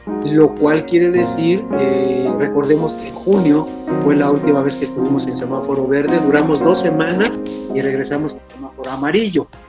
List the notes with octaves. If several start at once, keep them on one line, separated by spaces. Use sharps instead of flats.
G#3 D#4 F#4
A#3 C#4 F#4 A#4
A#2 F#3 C4 F4 A#4
G#3 C#4 F#4
G#3 D#4 G#4 D#5
A#3 F4 A#4
C4 D#4 F#4 A#4 C#5
D#3 F#3 C4 D#4
C4 F4 A#4
C3 F3 C4 D#4 F#4
A#3 C#4 G#4
F#3 C4 D#4 F#4
F#3 A#3 C#4 F#4 C5
G#3 C4 D#4 A#4
G#3 C4 F#4 C5 D#5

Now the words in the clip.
Lo cual quiere decir, eh, recordemos que en junio fue la última vez que estuvimos en semáforo verde, duramos dos semanas y regresamos con semáforo amarillo.